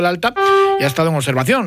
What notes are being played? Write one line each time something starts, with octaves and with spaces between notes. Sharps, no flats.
G4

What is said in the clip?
el alta y ha estado en observación.